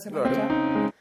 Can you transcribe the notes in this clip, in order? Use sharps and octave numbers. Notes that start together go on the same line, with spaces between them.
C#3 C4
D#4
G#3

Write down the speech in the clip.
semana Claro. atrás.